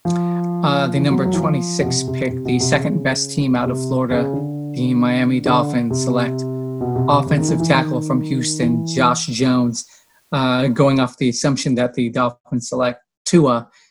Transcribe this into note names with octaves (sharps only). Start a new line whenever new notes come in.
F3
E3
F#3
F#3
E3
F3
B2
C3
C3
C3
B2
C3
C#3
C3
C#3
D3
D3
C3
B2
C3
C3
C#3
D#3
E3
E3
D#3
E3
E3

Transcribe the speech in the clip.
Uh, the number 26 pick, the second best team out of Florida, the Miami Dolphins select offensive tackle from Houston, Josh Jones uh, going off the assumption that the Dolphins select Tua,